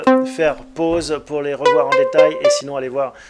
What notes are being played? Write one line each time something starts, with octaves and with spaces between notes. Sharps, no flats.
C4
B4
C5
C5
D5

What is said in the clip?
faire pause pour les revoir en détail et sinon aller voir